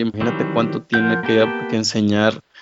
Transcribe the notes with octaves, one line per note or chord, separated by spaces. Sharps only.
D#3 E3 F#3 G3 C4
F3 A#4 F#5 G6
A#3 B3 G4 G5 A5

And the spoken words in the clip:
Imagínate cuánto tiene que, que enseñar